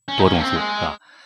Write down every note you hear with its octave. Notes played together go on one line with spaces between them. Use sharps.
C#4
D#4
C#4
A#3
C4
G#3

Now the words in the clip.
多种树是吧？